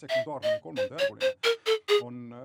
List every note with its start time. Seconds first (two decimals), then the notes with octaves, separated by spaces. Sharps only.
0.10 E5
0.43 D#5
0.77 C5
0.99 C#5
1.21 C5
1.44 A#4
1.66 A4
1.89 G#4